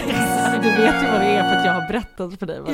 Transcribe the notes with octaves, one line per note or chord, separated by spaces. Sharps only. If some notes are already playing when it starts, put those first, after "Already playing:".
Already playing: A#2 F3 A#3 C#4
F#5
G#5
F#5
F5
F#5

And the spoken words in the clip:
Så Du vet ju vad det är för att jag har berättat för dig vad